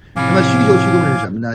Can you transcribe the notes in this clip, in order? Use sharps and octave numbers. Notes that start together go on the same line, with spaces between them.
A2 C3 F3 F5 G#5 B5 D6